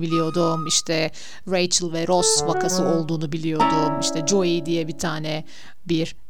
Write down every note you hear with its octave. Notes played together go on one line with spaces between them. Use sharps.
D#6
A4
D3
F#4
F#3
C#4 E4 D5 A#5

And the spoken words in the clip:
biliyordum. İşte Rachel ve Ross vakası olduğunu biliyordum. İşte Joey diye bir tane bir